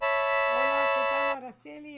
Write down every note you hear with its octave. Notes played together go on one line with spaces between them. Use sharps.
C#5 E5 A5 B5